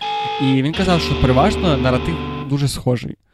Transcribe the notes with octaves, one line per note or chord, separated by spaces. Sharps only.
A4 G#5
D#2 F#3 A#3
B2 D3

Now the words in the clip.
І він казав, що переважно наратив дуже схожий.